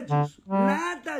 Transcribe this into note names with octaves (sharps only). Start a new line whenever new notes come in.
D3
G3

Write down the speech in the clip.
disso. Nada